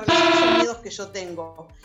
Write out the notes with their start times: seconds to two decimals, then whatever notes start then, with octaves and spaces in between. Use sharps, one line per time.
0.09 E4 F4